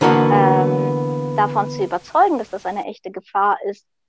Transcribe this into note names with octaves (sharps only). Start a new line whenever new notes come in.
D3 E3 A#3 B3 F#4